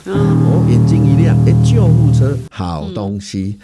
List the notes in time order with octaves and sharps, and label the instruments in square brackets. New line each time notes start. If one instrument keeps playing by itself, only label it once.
[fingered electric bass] A#2 D#3 C#4